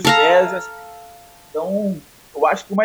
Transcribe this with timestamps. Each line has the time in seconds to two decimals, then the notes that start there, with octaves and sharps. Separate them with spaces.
0.05 A4 F5 A#5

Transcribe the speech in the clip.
César. Então, eu acho que uma